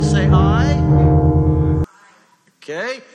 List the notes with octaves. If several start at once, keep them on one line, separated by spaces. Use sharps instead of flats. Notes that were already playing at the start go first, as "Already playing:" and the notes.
Already playing: D#2 D3 G#3
F1 D#2 D#3 G3
F1 D#2 D3 F3